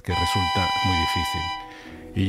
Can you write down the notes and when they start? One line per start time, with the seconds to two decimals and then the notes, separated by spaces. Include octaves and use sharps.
0.11 G5 B5